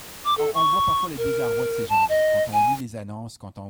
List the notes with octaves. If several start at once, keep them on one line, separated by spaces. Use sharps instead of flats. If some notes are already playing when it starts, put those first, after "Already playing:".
D6
A4
C#6
A#4
A5
D#5
G#5